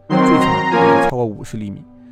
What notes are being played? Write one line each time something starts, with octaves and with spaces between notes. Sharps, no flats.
D#3 F#3 C4 C6
A#5
F3 A#3 C#4 G#5